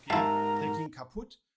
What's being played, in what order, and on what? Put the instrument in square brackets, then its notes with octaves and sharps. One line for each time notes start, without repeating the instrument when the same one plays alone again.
[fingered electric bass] G#2 [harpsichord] E4 F5 [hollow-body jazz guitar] G4 E5 A5 [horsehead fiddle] A#4 A#5